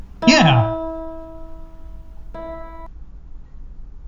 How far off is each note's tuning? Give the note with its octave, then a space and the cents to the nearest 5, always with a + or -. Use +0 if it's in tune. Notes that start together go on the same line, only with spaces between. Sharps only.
E4 -25
E4 -5